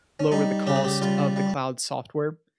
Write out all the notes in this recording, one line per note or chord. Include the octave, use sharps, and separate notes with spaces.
C#4
G3 D#4
C#3 G4
G#4
G4
G3 F4
G3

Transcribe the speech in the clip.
lower the cost of the cloud software.